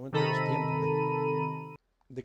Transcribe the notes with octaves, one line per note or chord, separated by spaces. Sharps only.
C3 D#3 A4 A#5 B5 D#7